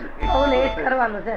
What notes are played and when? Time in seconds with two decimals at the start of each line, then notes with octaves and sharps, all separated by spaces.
0.22 F#1 E5 A5